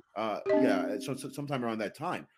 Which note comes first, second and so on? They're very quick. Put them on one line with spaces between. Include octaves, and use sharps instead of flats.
G4 D#5 D4 C4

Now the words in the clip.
uh yeah so, so, sometime around that time.